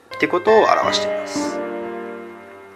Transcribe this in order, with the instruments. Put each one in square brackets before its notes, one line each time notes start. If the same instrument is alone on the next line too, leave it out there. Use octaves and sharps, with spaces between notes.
[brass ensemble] G#2 [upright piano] C5
[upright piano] C5 G5 A#6 [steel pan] A5
[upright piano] G2 [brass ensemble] G#4 D#5 [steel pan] B5
[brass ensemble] A#3 F4 [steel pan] D4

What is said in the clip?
ってことを表しています。